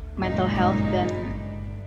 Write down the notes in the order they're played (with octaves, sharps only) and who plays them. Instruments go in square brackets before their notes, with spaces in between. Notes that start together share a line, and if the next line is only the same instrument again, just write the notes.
[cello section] F#2 A#2 C#3 G#3 D#4